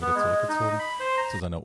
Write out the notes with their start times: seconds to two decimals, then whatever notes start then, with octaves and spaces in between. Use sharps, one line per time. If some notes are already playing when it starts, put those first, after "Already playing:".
0.02 B3
0.15 G#3
0.49 D#4
0.79 B5
1.00 C5
1.17 A#5